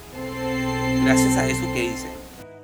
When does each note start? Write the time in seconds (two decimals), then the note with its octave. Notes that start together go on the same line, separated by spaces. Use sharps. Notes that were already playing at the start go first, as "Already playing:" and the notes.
0.12 B1 C4 A4 C7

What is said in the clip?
Gracias a eso que hice,